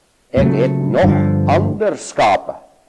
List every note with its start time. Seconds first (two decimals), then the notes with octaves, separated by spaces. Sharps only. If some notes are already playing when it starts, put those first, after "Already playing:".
0.37 A#2 C#3 F#3 A3
1.02 G1 G2 D3 F3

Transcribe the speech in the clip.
Ek het nog ander skape